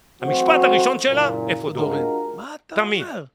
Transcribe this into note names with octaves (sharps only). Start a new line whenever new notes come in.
E3 F#3 A3 C4 F#4 C5
F#1 A#2
G#3 D4 F4 F#4 A#4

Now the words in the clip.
המשפט הראשון שלה, איפה דורין? מה אתה תמיד, אומר?